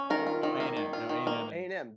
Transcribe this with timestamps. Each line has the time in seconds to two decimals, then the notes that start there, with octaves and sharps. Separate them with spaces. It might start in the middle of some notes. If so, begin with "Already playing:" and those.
Already playing: C#4
0.10 D#3 A#4
0.27 F4
0.43 D#3
0.60 A#3
0.77 D#3
0.93 F4
1.09 D#3
1.27 A#3